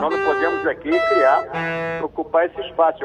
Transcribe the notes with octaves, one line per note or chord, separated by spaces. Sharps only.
G4
E5
E3